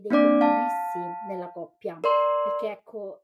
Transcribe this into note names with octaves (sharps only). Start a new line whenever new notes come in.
A#3 C4 D4 D5 D6
F5 A5
A#4 D5 C6